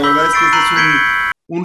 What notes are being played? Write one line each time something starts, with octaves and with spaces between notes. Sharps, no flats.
B5 E6 G6 B6 G7
C#6 E6 A6 C7 D7
A#5 F#6 C7 D#7 F#7
G6 G#6 B6 C#7 D7 G7